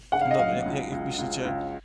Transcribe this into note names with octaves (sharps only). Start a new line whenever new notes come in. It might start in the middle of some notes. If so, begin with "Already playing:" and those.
C#3 F#5
F5
D#5
F#3 F5
C#2
C#2
C#2
C#2